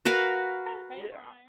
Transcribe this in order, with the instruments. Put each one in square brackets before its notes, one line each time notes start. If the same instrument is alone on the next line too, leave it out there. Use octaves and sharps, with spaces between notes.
[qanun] F#4 A#4 B4 F5